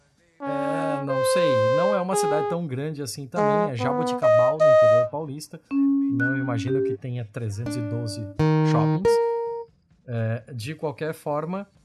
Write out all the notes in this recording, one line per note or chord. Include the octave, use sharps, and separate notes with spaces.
C#4
C5
G#4
G#3
B3
D#5
D#5
C#4
F#6
G4
D4
D#3
A#4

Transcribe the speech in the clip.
É, não sei. Não é uma cidade tão grande assim também. É Jaboticabal, no interior paulista. Não imagino que tenha 312 shoppings. É, de qualquer forma,